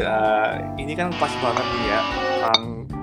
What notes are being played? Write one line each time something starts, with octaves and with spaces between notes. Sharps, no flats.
E4 G4 G#5
A4
B2
C#4 B4 D5 F#5 G#5
D#3 C4 F#4